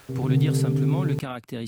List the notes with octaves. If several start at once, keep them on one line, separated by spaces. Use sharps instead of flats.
C3
D3
C3
C3
D3